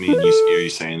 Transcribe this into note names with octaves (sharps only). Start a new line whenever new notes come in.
D4
B4
C#5
A4